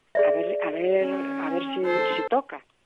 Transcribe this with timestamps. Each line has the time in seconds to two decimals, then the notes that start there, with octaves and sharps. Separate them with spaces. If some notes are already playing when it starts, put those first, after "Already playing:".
0.15 G#4 D5 E5
1.02 C#4
1.85 A4 C5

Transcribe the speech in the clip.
a ver, a ver, a ver si, si toca,